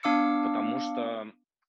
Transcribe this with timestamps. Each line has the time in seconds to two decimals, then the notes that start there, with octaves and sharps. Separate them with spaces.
0.03 B3 D4 F5 D6 E6 C#7